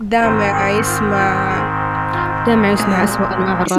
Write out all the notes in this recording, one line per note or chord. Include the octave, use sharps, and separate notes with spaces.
G#2 D#3 C4 C5
G#4
F4
F4
G#4
F4
A#2 G#3 C4 G#4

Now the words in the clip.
دامع يسمع دائما يسمع أسوأ أنواع الراب